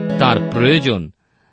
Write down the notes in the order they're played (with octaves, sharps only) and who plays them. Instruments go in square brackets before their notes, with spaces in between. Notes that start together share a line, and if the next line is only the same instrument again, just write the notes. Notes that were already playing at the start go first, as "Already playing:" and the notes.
Already playing: [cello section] E3 [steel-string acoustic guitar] G#3
[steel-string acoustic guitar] C#4
G#3
C#4